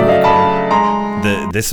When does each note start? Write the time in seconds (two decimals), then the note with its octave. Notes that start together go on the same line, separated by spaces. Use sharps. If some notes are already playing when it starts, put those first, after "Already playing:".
Already playing: C#3 F#3 A3 D5 E5
0.08 D#5 F5
0.24 A5 B5
0.70 G#3 A#5 C6